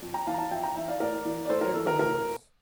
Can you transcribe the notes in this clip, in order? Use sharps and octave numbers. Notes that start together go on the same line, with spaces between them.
F2
G5 A#5
E3 F5 A5
A#5
F5 A5
F2 E5 G5
G5 A#5
E3 E5 G5
D5 F5
A2 A#4 D5
E3
D5
A2 A4 C5
A#4
E3 A4
A#4
A2 A#4